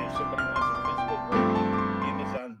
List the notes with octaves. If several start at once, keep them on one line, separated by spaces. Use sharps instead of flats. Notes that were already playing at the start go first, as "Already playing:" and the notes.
Already playing: C2 C3 F3 D4 C6
D6
F6
C6
D6
D6
C6
G5
A5
G2 F3 A3 C4 D6
A5
D6
C6
C6